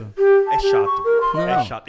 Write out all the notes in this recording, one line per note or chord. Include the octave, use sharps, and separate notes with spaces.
G4
A5
G4
C#6
A#4
C6
D#5
F#5